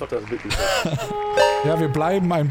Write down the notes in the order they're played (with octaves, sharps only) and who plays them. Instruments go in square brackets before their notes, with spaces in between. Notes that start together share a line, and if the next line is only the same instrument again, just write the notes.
[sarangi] G#4
[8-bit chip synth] C5 D5 A#5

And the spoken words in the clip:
doch das Mittel. Ja, wir bleiben ein